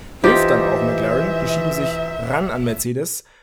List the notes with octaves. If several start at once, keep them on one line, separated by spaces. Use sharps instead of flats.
E3 D#4 F4 G4 C5 E5